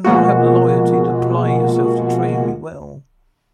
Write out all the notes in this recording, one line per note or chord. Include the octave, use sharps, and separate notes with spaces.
B2 F3 G#3 A#3 F4 F#4